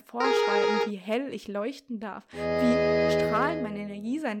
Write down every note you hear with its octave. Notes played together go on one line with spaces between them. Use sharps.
G#4 A#4
E2 G#4 D#5